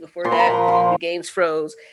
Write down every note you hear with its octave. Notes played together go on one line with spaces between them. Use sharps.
A#2 C6
B5
A#5
F3 B5
F3 C6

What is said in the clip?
before that. The games froze,